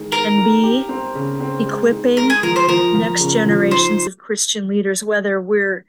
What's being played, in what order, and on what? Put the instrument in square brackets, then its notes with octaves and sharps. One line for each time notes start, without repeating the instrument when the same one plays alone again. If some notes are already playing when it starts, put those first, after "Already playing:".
Already playing: [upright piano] D#3 G#3
[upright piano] G#3 [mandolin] A#4
[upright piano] D#4
G4
C4
C#3
C4
G#3
D#4
[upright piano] G#3 [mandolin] A#4
[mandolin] G#4
[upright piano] F3 [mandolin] A#4
[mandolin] C5
[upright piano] F3 [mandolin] A#4
[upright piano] F3
C#3
F3
[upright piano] D#4 [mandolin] C5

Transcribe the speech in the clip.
can be equipping next generations of Christian leaders, whether we're